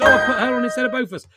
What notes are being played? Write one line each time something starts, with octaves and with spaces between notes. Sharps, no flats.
D#5 G6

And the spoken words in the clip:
Oh, I put her on instead of both of us.